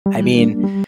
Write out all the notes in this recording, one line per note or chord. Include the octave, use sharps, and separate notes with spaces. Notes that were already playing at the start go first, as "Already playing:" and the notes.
G3
A#3 D4
G3